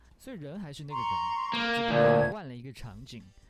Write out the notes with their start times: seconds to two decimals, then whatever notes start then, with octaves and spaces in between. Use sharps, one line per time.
0.91 A#5 C6 C#6
1.53 A#3
1.89 D2 A#2 G#6